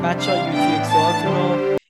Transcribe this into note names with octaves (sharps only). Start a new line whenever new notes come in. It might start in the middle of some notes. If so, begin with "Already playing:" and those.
Already playing: F2 C3 G3 D4
F5
A2 E3 B3 D4 G5
A5
D3 G3 D4 G4 C5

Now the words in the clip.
بچه ها UT رو